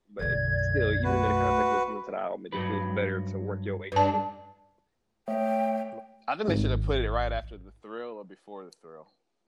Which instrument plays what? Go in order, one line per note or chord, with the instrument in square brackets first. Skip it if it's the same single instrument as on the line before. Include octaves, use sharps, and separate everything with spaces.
[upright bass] B1 F#2 [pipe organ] D3 D5 G#6
[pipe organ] A3 [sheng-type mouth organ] F#4 B4
[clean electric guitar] G2 F#3 B4
[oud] G2 D4 [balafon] B4 A5
[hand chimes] A3 C#5 E5 [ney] G5
[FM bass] G#1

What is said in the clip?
But it, still, even in the context of listening to the album, it just feels better to work your way to it. I think they should have put it right after the thrill or before the thrill.